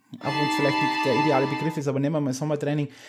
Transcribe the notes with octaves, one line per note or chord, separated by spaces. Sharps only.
D#4 G4 A5 B5 A6 C7